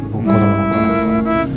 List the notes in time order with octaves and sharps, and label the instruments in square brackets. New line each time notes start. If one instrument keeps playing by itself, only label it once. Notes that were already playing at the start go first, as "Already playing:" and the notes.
[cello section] G3 [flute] E4
[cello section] A3
[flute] E4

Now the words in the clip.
僕子供の頃なんかは。